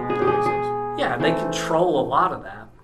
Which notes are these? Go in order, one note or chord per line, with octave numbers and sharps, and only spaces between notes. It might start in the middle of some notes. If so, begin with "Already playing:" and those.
Already playing: B2 G#3 B3
G#4
G4
G#4
G#4
E3 A3 C4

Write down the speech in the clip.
Yeah, that makes sense. Yeah, they control a lot of that.